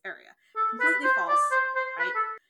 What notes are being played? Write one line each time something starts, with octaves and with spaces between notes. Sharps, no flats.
A4
B4
C5
D5
C5
C5
B4
A4